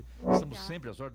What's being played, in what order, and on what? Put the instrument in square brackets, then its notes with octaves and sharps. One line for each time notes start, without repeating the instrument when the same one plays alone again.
[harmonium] E2 D3 F#3